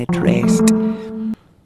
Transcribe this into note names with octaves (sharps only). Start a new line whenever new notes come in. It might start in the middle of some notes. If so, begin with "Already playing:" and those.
F3
G3
A3
A3